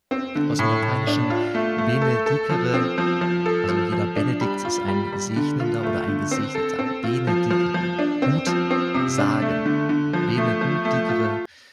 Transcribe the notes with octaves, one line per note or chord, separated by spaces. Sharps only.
C4
D3
A2
A2
D4
F4
A3
A3
A4
A4
F3
C4
F3
F3
A4
F3
F3
D4
G3
F4
G3
G3
D3
F4
A3
D3
C4
A4
C4
F4
F3
F3
F3
D4
C4
F3
C4
C3
D4
A3
D3
D3
F3
A3
F3
A3
F4